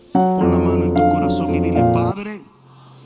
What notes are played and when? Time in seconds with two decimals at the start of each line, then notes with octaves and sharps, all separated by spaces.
0.15 F#3 F#5
0.41 F2
0.68 F2
0.95 D3 F5
1.22 F#3
1.49 F2
1.75 A#2 F5